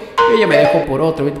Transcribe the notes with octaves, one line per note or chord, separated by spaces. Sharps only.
A#4 A#5 C6
D5 E5
C5 G#5